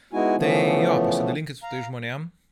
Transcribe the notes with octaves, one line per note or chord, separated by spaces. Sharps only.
G#3 B3 D#4 E4 F#4 G#5
C#3 E3 F3 A3 B3
F5 A#5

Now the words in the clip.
Tai jo, pasidalinkit su tai žmonėm,